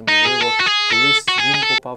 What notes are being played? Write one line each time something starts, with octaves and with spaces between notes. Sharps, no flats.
D#4
G#4
A4
F#4
G#4
A4
F#4
G#4
G#4
A4